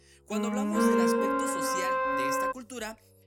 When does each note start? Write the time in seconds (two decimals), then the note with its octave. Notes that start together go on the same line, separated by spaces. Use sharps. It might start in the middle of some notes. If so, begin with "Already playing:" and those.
0.31 G#3
0.74 A#3 C5
1.17 C#4 C5
1.60 C4
2.03 C#4